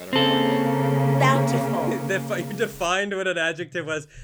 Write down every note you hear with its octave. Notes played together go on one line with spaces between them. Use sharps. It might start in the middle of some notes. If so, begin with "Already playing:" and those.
C#3 A#3 C4 A4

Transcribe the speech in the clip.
I don't know why I. Bountiful. Defi- you defined what an adjective was